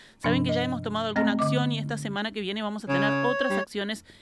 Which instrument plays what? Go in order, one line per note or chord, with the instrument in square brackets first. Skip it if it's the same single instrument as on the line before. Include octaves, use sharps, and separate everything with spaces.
[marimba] G2 C3 F3 D4
D#5
A3 C4 D#5 A#5 F6 A#6
D3 D#5 D6
[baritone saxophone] C#3 [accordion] C#5
[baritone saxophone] G3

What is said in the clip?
Saben que ya hemos tomado alguna acción y esta semana que viene vamos a tener otras acciones